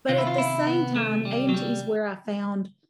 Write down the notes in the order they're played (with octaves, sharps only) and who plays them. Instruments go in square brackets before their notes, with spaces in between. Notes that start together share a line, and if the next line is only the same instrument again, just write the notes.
[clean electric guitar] C3 D#3 F4
E4
F4
E4
B3
A3
G3
F#3
G3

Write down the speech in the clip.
But at the same time, AMTE is where I found